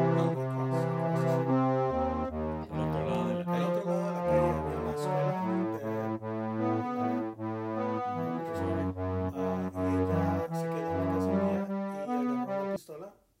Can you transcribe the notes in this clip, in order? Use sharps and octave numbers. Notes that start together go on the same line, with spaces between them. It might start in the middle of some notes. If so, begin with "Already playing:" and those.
Already playing: C3 E3
C3
E3
C3
C4
D#2
D#2
D#2
F3
F3
F3
D#2
D3
F#3
A2
A2
A2
B3
A2
A2
B3
E3
F#2
F#2
F#2
F#2
E3
E3
F#2
G3
G3
B3
G3